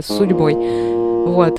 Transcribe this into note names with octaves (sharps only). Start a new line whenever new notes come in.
G#2
A#2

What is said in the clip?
с судьбой. Вот,